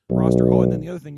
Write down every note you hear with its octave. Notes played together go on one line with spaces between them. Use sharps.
B1